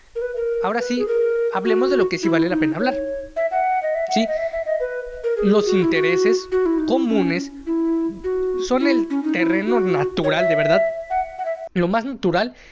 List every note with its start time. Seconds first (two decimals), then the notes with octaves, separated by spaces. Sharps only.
0.16 A#4
0.22 B4
0.36 A#4
0.79 B4
0.99 G#4
1.08 A#4
1.65 F#4
2.23 E4
2.51 D#4
2.80 C#5
3.36 E5
3.51 F#5
3.83 D#5
3.95 E5
4.09 F#5
4.19 E5
4.28 D#5
4.37 E5
4.52 E5
4.66 D#5
4.80 B4
5.24 A#4
5.37 G#4
5.66 F#4
5.82 E4
5.94 F#4
6.52 F#4
6.66 E4
6.78 D#4
6.92 E4
7.09 C#4
7.67 E4
8.24 F#4
8.80 E4
9.10 C#4
9.24 D#4
9.38 E4
9.66 F#4
10.24 C#5
10.38 E5
11.10 F#5
11.38 F#5
11.45 E5